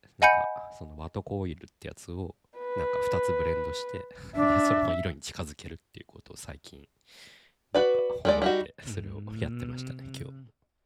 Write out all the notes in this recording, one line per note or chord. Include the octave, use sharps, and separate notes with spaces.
D#5 F#5 G#5 B5 G6 C#7
B4
D4 E5
F#4 B4 D5
G3 G#3 D5
G3 D#4 F#4